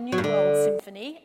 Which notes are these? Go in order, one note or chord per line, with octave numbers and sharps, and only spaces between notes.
F#3
G2
D3